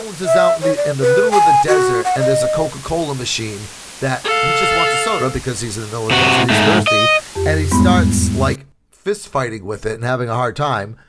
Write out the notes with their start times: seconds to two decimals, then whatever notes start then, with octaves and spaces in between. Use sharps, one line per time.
0.25 E5
0.62 C#5
0.76 D5
1.01 B4
1.31 G#5
1.68 F#4
2.04 F#5
2.19 D#5
4.25 A4 F5
6.11 C3 F#4
6.50 G#2 A3
6.87 D#5
7.35 F2 G4
7.71 E2 G#2 G3 G#3 B3 B5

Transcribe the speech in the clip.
Dolenz is out in the in the middle of the desert, and there's a Coca Cola machine that he just wants a soda because he's in the middle of the desert, he's thirsty, and he starts like fist fighting with it and having a hard time.